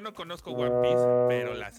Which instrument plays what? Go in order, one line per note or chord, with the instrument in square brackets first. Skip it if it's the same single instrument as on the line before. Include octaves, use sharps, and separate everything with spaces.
[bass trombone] B2